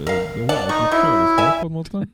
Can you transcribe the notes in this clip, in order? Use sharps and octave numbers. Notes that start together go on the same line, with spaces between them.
A#4 F5
D5 F#5 A5
D#4 C#6
F#3 E4
E5 G#5